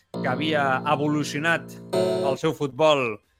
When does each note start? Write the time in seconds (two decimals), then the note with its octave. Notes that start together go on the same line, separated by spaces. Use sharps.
0.14 A#1
1.93 A2 C3 F#3